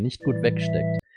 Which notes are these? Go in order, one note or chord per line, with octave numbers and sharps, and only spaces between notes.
A2 E3 G3 D5
E5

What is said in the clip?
nicht gut wegsteckt.